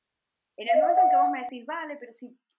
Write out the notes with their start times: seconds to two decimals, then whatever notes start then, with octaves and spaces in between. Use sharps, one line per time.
0.68 F5
0.75 D#5
0.81 F#5
0.88 F5
0.94 F#5